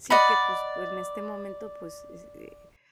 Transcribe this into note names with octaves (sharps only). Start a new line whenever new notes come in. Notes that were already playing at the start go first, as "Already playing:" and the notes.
D5 D#5 F#5 B5